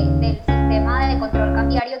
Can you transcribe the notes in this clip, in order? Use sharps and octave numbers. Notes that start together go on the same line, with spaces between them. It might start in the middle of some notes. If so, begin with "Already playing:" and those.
Already playing: D#2 C#3
C#2 C#3 C#4
C#2 C#3